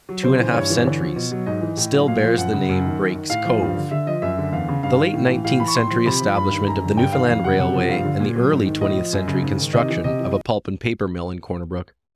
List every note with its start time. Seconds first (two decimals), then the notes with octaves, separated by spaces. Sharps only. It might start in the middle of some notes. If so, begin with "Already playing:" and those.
0.09 F#3
0.23 C#3 C5
0.40 E3
0.54 G2 C#5
0.70 E3
0.85 D3
1.00 F3
1.16 B2
1.32 F#3
1.46 G#2 D#5
1.61 E3
1.77 A2
1.92 F#3
2.08 A#2 F5
2.23 F3
2.38 F#2 F#5
2.53 C#3
2.69 F#2
2.84 D#3
2.99 F#2
3.15 D#3
3.30 A2 F5
3.45 F3
3.61 G2
3.76 D3
3.91 D3 E5
4.07 F3 D#5
4.22 F#2 E5
4.38 D3
4.52 E2 F5
4.68 C#3
4.83 G2 F5
4.98 D#3
5.14 A2
5.29 E3
5.45 A2 F5
5.60 E3 B5
5.68 C#6
5.75 A2 C6
5.91 F3
6.06 C3 B5
6.21 F3
6.37 G2 B5
6.51 D#3
6.67 F#2 A#5
6.83 D3
6.97 G2 G5
7.12 D#3 F5
7.28 F2 F5
7.43 C#3 F#5
7.59 C3 F#5
7.74 F3
7.90 G2 F5
8.05 D3
8.20 A#2
8.36 F#3
8.51 G#2
8.66 D#3
8.81 A2 D#5
8.97 F3
9.13 F#2
9.28 C#3
9.43 G#2
9.58 D#3
9.73 C3 D#5
9.89 E3
10.04 C3 D#5
10.19 E3